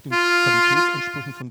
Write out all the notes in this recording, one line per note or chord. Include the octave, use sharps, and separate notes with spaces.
F4
F4